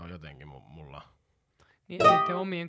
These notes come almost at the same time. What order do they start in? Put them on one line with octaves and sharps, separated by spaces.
E5 D#5 G4